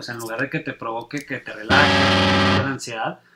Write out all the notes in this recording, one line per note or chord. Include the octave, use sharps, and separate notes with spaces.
G2 C#4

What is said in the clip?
O sea, en lugar de que te provoque que te relaje, que te quite la ansiedad,